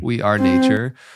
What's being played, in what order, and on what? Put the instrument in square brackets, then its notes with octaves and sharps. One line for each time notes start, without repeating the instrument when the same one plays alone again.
[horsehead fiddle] C4